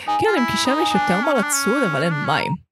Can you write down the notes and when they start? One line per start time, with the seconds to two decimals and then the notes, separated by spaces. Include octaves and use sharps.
0.07 D#4 G#5
0.27 F4
0.36 E4
0.65 D#4 B5
0.80 G#5
0.90 D#4
0.94 D4 G#5
1.10 G5
1.24 C#4 A5
1.34 C#4
1.43 D4
1.53 C#4
2.04 C#4
2.11 D4
2.26 C#4
2.40 A#5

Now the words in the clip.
כן, אם כי שם יש יותר מה לצוד, אבל אין מים.